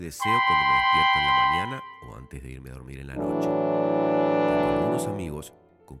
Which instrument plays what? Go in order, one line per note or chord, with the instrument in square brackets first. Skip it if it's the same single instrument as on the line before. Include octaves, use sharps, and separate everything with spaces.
[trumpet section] G5 B5 C6
[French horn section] A2 E3 F#3 D4